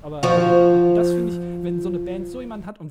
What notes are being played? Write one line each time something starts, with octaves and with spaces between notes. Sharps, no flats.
F3 F#4